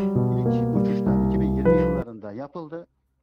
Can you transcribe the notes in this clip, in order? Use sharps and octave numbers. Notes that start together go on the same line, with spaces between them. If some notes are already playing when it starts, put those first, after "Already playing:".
Already playing: F#3 G3
B2
A#3
G3
C2
C2
F3 B4